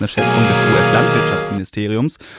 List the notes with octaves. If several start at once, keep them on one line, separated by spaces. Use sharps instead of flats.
D#2 B2 F#3 A3 A#3 G#4 F5 G#5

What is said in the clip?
eine Schätzung des US-Landwirtschaftsministeriums,